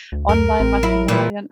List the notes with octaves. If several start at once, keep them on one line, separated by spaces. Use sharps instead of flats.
D2
F#2 A#4
A1 C4
F#3 E4
A#2 E3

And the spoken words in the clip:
Online-Materialien,